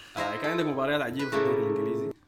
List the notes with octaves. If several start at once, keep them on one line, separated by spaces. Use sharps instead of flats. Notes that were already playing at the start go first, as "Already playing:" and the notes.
E4 C5 D#5 A#5
A4
B4
A2 C#3 A3 A#3